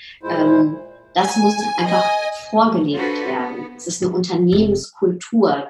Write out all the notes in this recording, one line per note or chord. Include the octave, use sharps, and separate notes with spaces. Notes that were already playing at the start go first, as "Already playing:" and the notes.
A#2 G#3 E4 C5
G#5
D#5 G#5
D4 F4 F#4 A4 B4 C5
B3
F3
F1 C4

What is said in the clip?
ähm, das muss einfach vorgelebt werden. Es ist eine Unternehmenskultur.